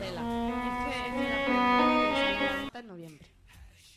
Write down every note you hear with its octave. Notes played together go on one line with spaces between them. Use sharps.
A#3
B3
C#4
B3
D#4
C#4